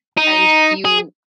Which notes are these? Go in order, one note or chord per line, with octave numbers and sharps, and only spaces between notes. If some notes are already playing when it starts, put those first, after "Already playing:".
D#4
G#4